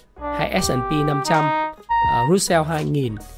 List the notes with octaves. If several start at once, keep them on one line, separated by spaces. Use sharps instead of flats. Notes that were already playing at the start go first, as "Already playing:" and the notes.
D4
G4
D#4
A#5